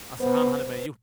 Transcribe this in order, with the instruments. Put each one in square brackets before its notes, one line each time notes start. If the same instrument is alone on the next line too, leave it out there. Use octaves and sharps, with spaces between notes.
[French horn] B3 [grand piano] C5
[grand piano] B4